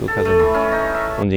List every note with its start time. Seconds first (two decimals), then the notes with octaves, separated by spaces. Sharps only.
0.08 A4
0.25 A3
0.39 E3
0.54 C#4
0.72 D#4
0.94 E5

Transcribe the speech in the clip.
do casamento, onde